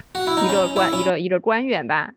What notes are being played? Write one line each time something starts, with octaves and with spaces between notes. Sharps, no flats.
F#4
E4
D#4
C#4
E4
C#4